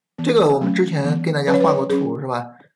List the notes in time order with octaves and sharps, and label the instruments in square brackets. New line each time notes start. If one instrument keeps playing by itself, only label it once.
[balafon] E3 B3
F#3 A3 C#4
E3 B3
F#3 C#4 B4
C#5
B4
C#5
F#3 C#4 G#4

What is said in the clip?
这个我们之前跟大家画过图是吧？